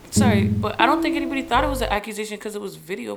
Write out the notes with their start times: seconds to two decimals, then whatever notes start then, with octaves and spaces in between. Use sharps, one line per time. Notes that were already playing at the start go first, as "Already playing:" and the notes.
0.16 F#2 A2 G#3
0.80 E4
1.55 G1 C5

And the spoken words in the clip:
Sorry, but I don't think anybody thought it was an accusation because it was video